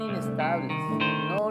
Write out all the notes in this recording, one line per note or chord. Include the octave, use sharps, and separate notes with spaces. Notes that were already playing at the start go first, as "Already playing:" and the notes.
Already playing: A3
C2
C3
D#3
D#3 C5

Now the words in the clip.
inestables, no